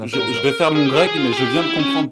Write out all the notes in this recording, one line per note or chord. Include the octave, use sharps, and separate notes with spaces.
A#4
G#4
G4
G#4
G#4
F4
G#4
G4
E4
C#4